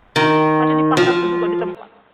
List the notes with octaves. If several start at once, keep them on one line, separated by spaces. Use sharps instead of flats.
D#3
F3